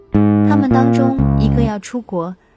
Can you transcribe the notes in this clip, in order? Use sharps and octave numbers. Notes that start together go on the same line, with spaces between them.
G#2
A#2
C#2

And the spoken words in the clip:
他们当中一个要出国，